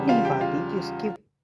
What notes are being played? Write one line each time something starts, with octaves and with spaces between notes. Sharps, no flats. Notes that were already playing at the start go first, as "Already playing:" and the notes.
Already playing: E2 C#3 G3
F4 F5
G4 G5
F4 F5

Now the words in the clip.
नहीं पाती कि उसके,